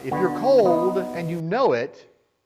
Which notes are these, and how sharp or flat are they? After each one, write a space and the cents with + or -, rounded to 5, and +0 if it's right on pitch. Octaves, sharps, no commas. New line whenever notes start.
D3 +10 B3 +0 F#4 -20
B3 +0 D#4 +0 D#5 +0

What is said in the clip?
If you're cold and you know it,